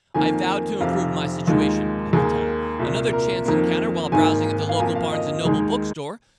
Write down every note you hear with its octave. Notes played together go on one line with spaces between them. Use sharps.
F2 D#3 A#3 G#5
F1 F2 C3 F5
D#2 D#3 G#3 F4
D#2 D#3 A#3 G#4
C2 A#2 A#3
A#4
F2 D#3 A#3
G#1 G#2 D#3 A#3 G#5
F5
F2 F3 A#3 G#5
F5
D#5
D#2 D#3 G#3 G#4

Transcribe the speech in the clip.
I vowed to improve my situation at the time. Another chance encounter while browsing at the local Barnes & Noble bookstore